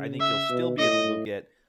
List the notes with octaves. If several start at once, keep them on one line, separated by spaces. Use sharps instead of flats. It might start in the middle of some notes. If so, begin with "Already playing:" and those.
Already playing: C#3
E5
B2
A2 D#5